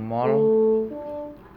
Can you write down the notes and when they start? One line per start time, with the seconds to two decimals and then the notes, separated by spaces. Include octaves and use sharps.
0.24 A3
0.91 D4